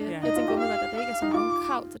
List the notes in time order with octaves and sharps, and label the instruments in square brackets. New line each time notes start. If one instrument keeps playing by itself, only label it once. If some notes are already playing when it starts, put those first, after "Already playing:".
Already playing: [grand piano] D4
[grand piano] D#4 [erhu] D#5
[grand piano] F4
G4
[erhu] F5
F5
[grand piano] D#4
[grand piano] F4 [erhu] D6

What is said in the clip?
jeg, Ja. jeg tænker umiddelbart, at der ikke er så mange krav til